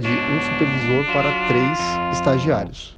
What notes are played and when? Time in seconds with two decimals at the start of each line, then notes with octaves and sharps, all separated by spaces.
0.05 G#2 B2 D4 C#5
1.08 F#3 F4
1.79 F2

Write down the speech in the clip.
de um supervisor para três estagiários.